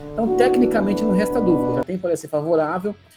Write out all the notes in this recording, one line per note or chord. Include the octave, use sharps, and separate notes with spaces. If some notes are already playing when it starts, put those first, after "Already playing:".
Already playing: D3
A2 E3 B3 D4 F#4
B4
B2 B3 D4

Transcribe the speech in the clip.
Então, tecnicamente, não resta dúvida. Já tem parecer favorável